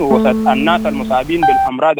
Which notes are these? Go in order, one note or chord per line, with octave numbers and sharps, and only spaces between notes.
A3
G5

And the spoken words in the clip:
ووسط الناس المصابين بالأمراض